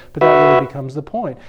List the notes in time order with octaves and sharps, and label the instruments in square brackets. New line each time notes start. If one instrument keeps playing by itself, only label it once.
[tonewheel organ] F#4 B4 E5